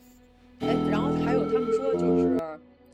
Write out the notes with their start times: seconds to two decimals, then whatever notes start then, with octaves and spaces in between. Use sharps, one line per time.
0.61 E1 A4
1.93 F2